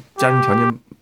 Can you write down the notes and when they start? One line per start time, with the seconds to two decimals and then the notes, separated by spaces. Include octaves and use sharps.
0.19 G4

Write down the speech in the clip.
家庭条件、